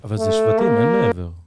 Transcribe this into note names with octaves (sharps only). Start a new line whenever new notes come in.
A3
A#3